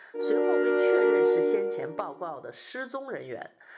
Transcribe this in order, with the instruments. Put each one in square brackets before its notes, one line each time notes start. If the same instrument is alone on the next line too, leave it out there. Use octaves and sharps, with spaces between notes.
[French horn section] D4 F#4 A#4